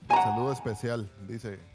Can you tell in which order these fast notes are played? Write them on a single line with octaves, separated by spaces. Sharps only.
G#5 A#5 F#5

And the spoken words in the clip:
Saludo especial, dice,